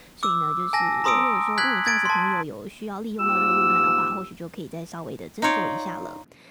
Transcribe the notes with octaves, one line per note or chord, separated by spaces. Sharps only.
D6 E6
G#5 A5 A#6
A#5 C6 D#6 E6 D7
F#6 G#6 B6 F#7
G#6 A6 D7
A5 C6
G#2 A#3 F4 G4 E6
D#4 F4 C#5 D5